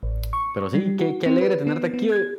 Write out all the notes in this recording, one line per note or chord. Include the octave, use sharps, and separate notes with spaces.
A1
C#6
G3
F#4
C4
B4
B3
B3
G#6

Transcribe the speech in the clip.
pero sí, qué, qué alegre tenerte aquí hoy.